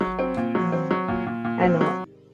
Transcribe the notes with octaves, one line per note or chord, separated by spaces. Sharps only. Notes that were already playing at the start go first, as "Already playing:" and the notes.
F#3
C4
A#2
F#3
C4
F#3
A#2
A#2
A#2
C4
F#3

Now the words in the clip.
うん。あの、